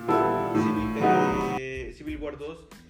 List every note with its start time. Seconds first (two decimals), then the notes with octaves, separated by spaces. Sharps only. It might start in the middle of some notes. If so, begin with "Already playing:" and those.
Already playing: A#2
0.08 G3 B3 E4 A4
0.54 A2
1.00 F#3 B3 D#4 F#4